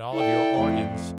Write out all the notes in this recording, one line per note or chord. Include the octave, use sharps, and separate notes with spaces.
E4 A4 D5 G5
F2 A3